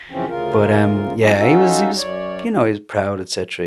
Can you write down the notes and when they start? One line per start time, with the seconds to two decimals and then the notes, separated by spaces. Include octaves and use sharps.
0.11 F#2 C#3 E3 F3 C4 C#4
0.28 D2 C#3 F4 A#4
1.19 F#3 C4 C#4 D#4 E4 G4
1.38 C#4 D#4 F4 F#4 A4
1.97 F#2 C#5 D5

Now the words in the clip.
But um, yeah, he was, he was, you know, he's proud, etc.